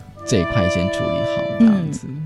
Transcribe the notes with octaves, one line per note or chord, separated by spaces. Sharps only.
E4 D5